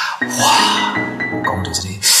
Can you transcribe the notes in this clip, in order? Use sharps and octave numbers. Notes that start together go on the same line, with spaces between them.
B2 A#6
G#6
G#3 A#6
B6
B1 B6
B6
B1
A#6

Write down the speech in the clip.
哇，讲到这里，